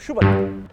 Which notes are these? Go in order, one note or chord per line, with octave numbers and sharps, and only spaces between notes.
G2